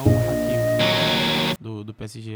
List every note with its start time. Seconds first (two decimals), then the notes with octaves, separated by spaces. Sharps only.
0.05 A#1 D#5
0.79 D#2 F#3